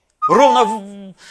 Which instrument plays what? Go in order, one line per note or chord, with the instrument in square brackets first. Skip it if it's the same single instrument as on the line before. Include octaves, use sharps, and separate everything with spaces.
[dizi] D#6
C6
A5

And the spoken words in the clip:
Ровно, в,